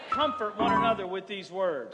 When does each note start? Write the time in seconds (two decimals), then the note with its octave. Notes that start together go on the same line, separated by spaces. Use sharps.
0.12 E6
0.21 D#6
0.59 D#2 C#3 G3 C#6
0.68 B5
0.76 C#6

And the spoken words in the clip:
Comfort one another with these words.